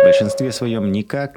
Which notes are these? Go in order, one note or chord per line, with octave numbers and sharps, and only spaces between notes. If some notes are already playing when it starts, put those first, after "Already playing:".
Already playing: C#5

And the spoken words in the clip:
большинстве своем никак